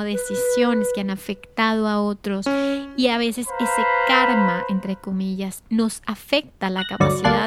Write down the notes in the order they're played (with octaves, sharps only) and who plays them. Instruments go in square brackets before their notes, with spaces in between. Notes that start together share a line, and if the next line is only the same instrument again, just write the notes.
[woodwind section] B4
[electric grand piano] C#4
[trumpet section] B4 C5 F5 A#5 B5
[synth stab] F#6 A#6
D2 G2 F#3 D5 C#6
D2 A#3 D5 A5 F#6 C7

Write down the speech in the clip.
decisiones que han afectado a otros y a veces ese karma, entre comillas, nos afecta la capacidad